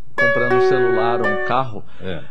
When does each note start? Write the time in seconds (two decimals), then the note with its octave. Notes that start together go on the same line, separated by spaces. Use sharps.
0.18 C#5
0.50 F#4
1.24 D5